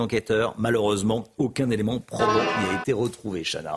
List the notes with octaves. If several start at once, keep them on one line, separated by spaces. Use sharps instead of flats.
G#3
E4
G3
B3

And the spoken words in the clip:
enquêteurs. Malheureusement, aucun élément probant n'y a été retrouvé, Chana.